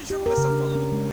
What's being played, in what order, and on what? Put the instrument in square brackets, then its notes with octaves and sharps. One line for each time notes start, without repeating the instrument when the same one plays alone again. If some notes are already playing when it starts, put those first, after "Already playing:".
[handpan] G4
A#4
C#3
D4
C#4
G#3